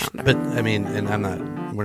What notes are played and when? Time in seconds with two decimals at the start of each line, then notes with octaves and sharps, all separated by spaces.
0.18 C3
0.30 D3 E3 B3 D4 A4
0.58 B2
0.85 C3
1.05 B2
1.13 C3
1.40 D3
1.56 F3